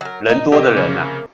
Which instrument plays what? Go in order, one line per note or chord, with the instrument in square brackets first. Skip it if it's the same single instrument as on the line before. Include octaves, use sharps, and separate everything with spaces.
[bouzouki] F#3 A#4
D#4
[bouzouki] C3 A#3 [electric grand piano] G4 D#5
[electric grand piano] C#3 C#4 A#4